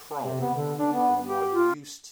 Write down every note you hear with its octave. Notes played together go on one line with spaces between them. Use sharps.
C3
B3
D3
D4
B3
G4
F4